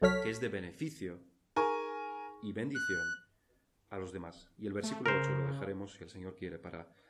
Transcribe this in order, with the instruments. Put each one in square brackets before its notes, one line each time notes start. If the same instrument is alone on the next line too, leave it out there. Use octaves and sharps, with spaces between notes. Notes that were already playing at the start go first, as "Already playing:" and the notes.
[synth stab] C2 F#3 A4 C#5 F6 B6
[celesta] D#4 G#4 C#6 [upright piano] A#4 G#5
[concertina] F#6
[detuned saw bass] A3
[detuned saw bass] C#3 [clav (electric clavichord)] A#4 C5